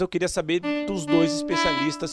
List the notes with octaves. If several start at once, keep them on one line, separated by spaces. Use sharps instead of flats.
D4
D4
E4